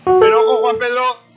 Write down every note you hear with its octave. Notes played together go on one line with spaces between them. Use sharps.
F#4
A4